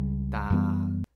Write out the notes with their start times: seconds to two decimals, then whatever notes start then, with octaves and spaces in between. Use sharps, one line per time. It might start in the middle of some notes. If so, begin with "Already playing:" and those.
Already playing: C#2 C#3 G3
0.50 F#2 E3 G3 B3